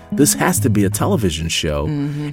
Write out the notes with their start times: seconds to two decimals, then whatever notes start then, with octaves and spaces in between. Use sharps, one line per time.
0.12 G#3
0.34 C#4
0.57 G#2
0.78 G#2
1.01 G#2